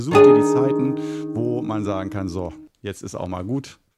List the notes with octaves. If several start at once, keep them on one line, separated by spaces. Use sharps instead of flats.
D#3 D4 G#4